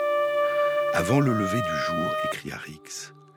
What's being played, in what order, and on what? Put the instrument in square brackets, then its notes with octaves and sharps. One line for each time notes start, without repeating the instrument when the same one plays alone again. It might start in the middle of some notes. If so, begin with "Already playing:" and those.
Already playing: [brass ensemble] D5
D#5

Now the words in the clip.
Avant le lever du jour, écrit Arix,